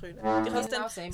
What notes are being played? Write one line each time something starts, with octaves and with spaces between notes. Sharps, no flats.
A2